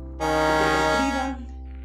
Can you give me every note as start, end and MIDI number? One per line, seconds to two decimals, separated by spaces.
0.21 0.96 51
0.21 1.31 61
0.21 1.31 63